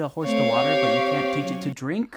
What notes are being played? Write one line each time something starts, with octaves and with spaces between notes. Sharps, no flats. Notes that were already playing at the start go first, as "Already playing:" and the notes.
A3 C4 C#5 F5
C4 G4
F#3 C#4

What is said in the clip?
a horse to water, but you can't teach it to drink.